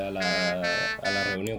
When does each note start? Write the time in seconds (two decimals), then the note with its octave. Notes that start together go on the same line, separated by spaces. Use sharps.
0.20 G#3
0.63 A3
1.05 B3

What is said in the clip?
a, la, a la reunión